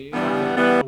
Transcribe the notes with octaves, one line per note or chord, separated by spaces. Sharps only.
G2 E3 G3 B3
E3 G3 B3